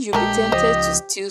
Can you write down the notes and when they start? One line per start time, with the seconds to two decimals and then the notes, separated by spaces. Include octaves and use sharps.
0.13 A#1 G#3 A3 G4 A#4 A5
0.52 C#2 F3 C5 D#5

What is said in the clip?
you'll be tempted to steal